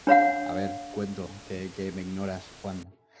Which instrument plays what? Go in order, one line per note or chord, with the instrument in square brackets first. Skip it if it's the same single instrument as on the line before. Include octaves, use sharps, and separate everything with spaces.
[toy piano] D4 C#5 F5 F#5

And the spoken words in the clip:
A ver, cuento, que, que me ignoras, Juan.